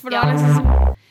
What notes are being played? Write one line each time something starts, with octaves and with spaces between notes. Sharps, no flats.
D3
C2